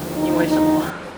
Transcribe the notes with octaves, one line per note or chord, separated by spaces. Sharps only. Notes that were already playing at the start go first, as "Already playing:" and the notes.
Already playing: D#2 D3 F3
D#4
D#4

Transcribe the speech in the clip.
因为什么？